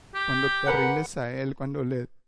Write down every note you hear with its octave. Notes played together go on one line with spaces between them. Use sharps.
G4
G#4 A#4 B4 F#5